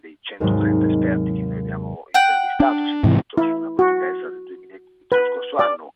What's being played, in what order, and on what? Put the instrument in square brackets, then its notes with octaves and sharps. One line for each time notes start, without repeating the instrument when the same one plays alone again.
[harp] D#2 G#2 C3 D#3 F#3 G#3
[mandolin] F#5 G5
[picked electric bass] D4
G#2 C3 E3
[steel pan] E4
F#4
B4
D5